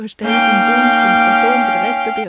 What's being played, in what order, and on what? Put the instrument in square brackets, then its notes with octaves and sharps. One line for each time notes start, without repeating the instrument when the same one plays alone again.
[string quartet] A#3 D#4 G6 [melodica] C#4 [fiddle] F5 G5